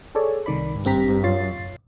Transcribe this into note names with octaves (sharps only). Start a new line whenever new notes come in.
G#4 A4 C#5 D5
C2 D#3 D5 B5
G#1 G2 C4 G4 A#5 B6
F#2 F4 C#5 A6 C7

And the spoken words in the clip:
а,